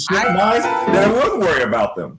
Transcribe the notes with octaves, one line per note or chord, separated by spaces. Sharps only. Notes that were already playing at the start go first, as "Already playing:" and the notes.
F5 G5 E6 F#6 C#7
A#4 B4 A5
F2 D3 F3 G3 A3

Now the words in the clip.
shift I- minds, then I wouldn't worry about them.